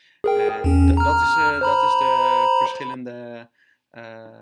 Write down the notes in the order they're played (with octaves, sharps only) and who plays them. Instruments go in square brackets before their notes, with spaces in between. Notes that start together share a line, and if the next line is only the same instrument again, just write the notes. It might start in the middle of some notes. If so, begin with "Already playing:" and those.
[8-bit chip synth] G#4 A#4 G5
E2 C#4
A#5 F6
C5 A#5 B5